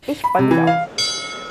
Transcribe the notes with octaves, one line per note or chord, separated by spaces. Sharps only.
B5
C3
E3
F5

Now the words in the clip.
Ich freue mich auch.